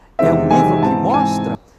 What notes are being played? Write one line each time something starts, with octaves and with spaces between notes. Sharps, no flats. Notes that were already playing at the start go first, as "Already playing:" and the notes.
E2 C3 D#3 G#3 C4 E5
E2 C3 D#3 G#3 C4 G#5
G#2 E3 C4 A5
G#2 E3 C4 G#5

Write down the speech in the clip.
é um livro que mostra